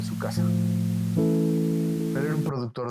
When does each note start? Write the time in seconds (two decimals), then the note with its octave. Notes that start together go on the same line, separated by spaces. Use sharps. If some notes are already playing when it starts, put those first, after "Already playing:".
Already playing: A2 F3 A3
0.36 A2 F3 A3
1.17 E3 A3 C#4 E4 A4
1.96 E3 A3 C#4 E4 A4